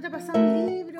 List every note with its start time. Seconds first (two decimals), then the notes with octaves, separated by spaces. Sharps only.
0.13 F4
0.34 A3 F#4 A#4 E5
0.68 F#5